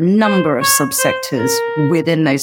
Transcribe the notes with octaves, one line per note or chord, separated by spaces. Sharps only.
C5
C#5
C5
A#4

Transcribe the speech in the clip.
number of subsectors within those